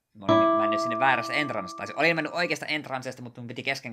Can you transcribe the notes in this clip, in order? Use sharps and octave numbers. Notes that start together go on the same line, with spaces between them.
E4 D6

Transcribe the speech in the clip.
Mä olin mennyt sinne väärässä entrance, tai olin mennyt oikeasta entrancesta, mutta mun piti kesken